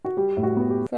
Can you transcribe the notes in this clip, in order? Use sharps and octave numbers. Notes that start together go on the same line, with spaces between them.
F#4
G3 G4
A2
F#4
B3
G4